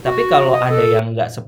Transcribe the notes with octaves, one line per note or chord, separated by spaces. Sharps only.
F#4
D#5
A4